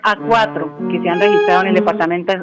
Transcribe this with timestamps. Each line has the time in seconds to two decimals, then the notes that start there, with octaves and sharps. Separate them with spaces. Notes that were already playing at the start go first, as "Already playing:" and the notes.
0.18 D3
0.76 F#3 A#3
1.11 G#4 G#5
1.63 G#3 A3